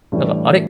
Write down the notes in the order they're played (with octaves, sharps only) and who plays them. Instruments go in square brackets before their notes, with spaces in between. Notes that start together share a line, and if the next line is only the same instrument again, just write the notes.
[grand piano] A2 E3 G3 D4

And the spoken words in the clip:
なんか、あれ？